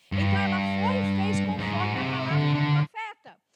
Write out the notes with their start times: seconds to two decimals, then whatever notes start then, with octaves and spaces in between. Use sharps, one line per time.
0.12 G2
1.58 G#2
1.95 C3
2.31 D3
2.55 D3